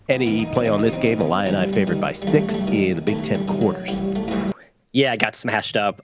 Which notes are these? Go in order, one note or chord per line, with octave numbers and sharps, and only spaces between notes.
B3
D#3
D#4
C4
D#2 D#4
D#4
C4
D#3
B3
D#2 G3
G3
D#3
G3
D#2 A3
A3
G3
D#3
D#2 A3
G3
D#3
F#3
A1 G3
A3
A2 E3 G3